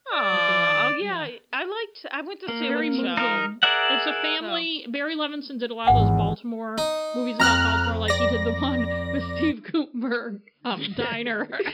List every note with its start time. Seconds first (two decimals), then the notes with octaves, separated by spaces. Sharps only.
0.12 D5
2.48 A#3
3.17 D#4 A#4
3.63 G#4 A#4 D5 E5 F#5
5.87 G#1 E2 F#5 G#5
6.78 D#4
7.40 F2 A#5 F6 F#6
8.08 D5 A#6